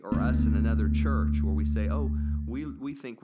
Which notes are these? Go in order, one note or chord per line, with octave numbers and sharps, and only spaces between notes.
D2 B3